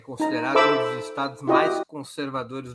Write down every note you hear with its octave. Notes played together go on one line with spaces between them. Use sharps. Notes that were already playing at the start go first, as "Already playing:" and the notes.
D#4 A#5
A4 C5 E5 B5 D6 E6
E4 F#4 G4 D#5